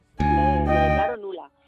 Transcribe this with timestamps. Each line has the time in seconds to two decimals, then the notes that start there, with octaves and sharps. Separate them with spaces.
0.20 D2 G#5
0.67 D#5 G5